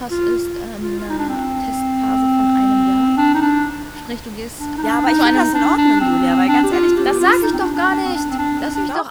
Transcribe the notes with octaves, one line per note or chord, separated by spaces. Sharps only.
F4
F4
F4
D#4
D4
C4
D4
D#4
D4
D4
D#4
D4
D#4
D4
D4
C4
D4
G4
F4
G4
F4
D#4
C4
D4
D4
D4
C4
D4
C4
D4
D4
D4